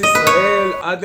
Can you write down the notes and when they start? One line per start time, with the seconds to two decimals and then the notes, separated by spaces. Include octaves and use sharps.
0.03 D#5
0.15 B4
0.27 C#5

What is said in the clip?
ישראל עד